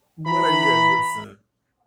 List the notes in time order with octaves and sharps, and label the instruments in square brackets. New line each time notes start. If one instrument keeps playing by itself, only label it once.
[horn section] E3 A#5 B5